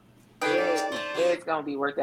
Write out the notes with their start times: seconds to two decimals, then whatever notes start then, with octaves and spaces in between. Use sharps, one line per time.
0.42 C#3 G3 D4 D#4 G#4 A4 B4 G5
0.57 G#2 D5
0.92 A3 C5 A5
1.14 F#3 A#3 C#4